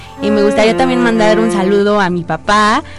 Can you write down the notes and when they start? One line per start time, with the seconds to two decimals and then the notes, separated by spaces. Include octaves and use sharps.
0.20 C#4
0.68 F3
1.15 F3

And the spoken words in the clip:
Y me gustaría también mandar un saludo a mi papá,